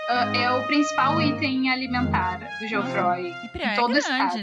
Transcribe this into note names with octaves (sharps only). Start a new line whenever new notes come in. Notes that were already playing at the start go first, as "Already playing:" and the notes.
Already playing: D#5
G#2 G#3 C4
G#2 D#3 A#3
F2 D#3 G#3 F5
F5
G#5
C3 F3 C4 F5
F5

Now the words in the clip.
Ah, é o principal item alimentar do Geoffroy E preá é grande, estado.